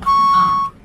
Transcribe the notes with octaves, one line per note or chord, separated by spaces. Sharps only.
C#6